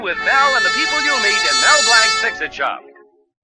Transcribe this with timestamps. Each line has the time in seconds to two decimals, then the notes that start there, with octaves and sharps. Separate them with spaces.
0.10 A4
1.44 A4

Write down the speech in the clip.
with Mel and the people you'll meet in Mel Blanc's Fix It Shop.